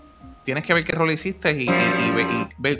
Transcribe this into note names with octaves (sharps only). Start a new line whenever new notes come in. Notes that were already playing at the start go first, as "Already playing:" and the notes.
F#2 F3 G3